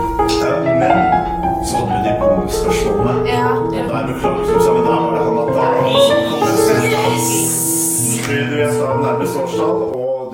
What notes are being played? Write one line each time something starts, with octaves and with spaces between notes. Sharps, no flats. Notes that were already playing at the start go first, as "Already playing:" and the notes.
Already playing: A2 F3 A#4
A2 G#4
E3 D5
E5
A2 F#5
F5
F#5
F3 G#5
F3 G5
A#2 G#5
F#5
F3 D#5
C#5
F3 G#4
A4
F3 G#4
G4
B2 G#4
A4
B2 A4
A#4
E3
C3
F3 G#4
A4
F3 A#4
E3 A#4
A4
E3 A#4
C3 C5
A#4
B4
C3 C5
C#5
A2 D5
A2 G#4
A4
B2 A4
B2 A#4
E3
E3
B2
B2
B2 A4
A4
B2 A#4
F3 A#4
A2 A4
A#4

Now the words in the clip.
Uh, men så hadde vi de bonusspørsmålene. Ja. Og der beklager Soksa, men der var det Hanna Dahl som kom med ut av. Fordi du gjetta nærmest årstall, og